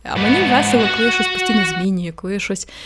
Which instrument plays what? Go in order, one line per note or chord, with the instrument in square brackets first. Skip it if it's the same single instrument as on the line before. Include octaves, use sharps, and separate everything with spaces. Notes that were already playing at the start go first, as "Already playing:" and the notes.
[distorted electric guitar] G#2 B3
F#4 F#5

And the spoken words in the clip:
А мені весело, коли я щось постійно змінюю, коли я щось